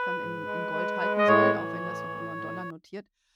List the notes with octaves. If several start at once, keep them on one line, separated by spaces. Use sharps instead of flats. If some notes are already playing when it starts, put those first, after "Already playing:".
Already playing: B4
G#2
G#3
G#3
G#3
D#5
A2 C#5
E3
A2
A2
A2